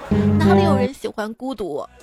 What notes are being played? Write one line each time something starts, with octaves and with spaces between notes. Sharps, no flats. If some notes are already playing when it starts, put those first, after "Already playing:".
G2 D3 G#3
G3